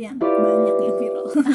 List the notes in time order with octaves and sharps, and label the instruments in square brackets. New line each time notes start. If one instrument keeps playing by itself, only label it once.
[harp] E4 F4 G4 B4 C#5 D5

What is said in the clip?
yang banyak yang viral.